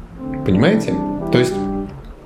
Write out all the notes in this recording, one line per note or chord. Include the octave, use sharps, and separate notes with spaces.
D2 D3 A3 C4
C2 C3 E3 G3 D4
E2 C3 G3 D4
E2 E3 G3 E4 G4
G2 G3 D4 G4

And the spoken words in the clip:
Понимаете? То есть